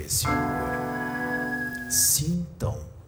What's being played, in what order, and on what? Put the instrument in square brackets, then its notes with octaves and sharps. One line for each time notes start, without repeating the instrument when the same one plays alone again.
[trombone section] D2 E3 B3 [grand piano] B2 F5 C7 [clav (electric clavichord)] D3 [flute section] G#6